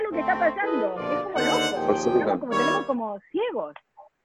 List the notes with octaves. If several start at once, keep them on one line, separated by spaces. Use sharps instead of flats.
D2 A3 C4
E4 G#4 A4 B4 D#5
A#1 B2 D3 F3 F4 D5
D#2 D3 D#4 A4 C5 F#5
D#2 A#2 F3 G4 G#4 G5
D#3 G3 A#3 B3 E4 C#5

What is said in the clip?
lo que está pasando, es como loco, como tenemos como ciegos.